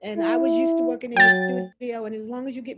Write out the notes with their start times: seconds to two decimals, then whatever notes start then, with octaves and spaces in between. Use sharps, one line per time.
0.17 E4
1.17 F#3 G5 A6